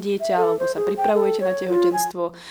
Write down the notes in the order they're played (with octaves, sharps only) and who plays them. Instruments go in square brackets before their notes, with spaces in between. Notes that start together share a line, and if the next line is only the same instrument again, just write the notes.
[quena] E5
A4
C5
G#4
G5
A4
C#5
F4
G#5